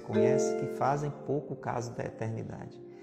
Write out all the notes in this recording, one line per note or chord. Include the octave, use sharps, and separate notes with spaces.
A3 F4 G4 A4 D#5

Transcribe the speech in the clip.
conhece que fazem pouco caso da eternidade?